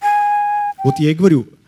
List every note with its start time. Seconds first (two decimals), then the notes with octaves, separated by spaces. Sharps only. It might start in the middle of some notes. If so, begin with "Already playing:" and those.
0.03 G#5
0.79 G5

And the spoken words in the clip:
Вот я и говорю,